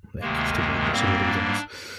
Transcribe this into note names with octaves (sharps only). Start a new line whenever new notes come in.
D2 C3 D#3 G#3 A#3
G#2 G3 A#3 C4
D4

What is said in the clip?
ね、ギフトいただきましてありがとうございます。